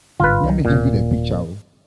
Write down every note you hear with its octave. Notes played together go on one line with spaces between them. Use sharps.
G1 G#2 D3 F4 B4
C2 D#3
D#1 A#2